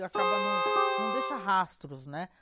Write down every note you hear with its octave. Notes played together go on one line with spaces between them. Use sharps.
G#4 C5
G#4
G4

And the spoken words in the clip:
acaba não, não deixa rastros, né?